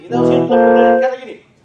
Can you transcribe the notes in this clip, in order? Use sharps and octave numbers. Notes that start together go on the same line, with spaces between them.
B2 E3
A#3 F4 A4 C5